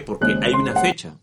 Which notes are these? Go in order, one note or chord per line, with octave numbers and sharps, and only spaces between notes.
D#2 C#3 G#3 C4 F#6
C6
F#5